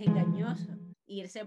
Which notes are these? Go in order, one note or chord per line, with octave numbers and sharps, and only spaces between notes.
E3 F3 G#3